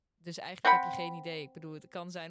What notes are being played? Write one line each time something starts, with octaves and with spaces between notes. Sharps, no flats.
C4 F#5 G5 B5